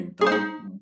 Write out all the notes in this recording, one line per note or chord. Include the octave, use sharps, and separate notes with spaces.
G#4
C5
D#4